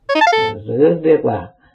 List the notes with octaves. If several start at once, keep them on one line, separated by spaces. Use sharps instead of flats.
C#5
D#4
A5
F5
A4